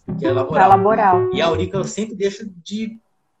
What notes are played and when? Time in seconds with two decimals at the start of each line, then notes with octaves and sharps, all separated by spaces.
0.08 E3 G3 C4
0.24 E4
0.29 A2 F#4
0.50 E3 G3 C4
0.70 A2 G4
0.91 F#3 A3 C4
1.12 A2 F#4
1.33 F#3 A3 C4
1.53 F#2
1.75 D3 A3